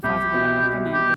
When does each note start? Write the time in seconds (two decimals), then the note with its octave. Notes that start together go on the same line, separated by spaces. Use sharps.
0.04 C2 G4
0.34 B2
0.63 B2
0.93 B2 G4